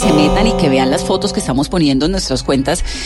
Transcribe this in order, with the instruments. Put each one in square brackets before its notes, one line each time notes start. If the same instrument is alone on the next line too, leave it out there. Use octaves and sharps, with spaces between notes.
[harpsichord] C3 F#3 B3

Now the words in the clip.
se metan y que vean las fotos que estamos poniendo en nuestras cuentas